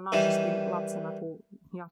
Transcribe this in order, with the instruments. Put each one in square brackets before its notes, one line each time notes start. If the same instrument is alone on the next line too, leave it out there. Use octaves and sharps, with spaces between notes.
[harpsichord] D#3 E3 G3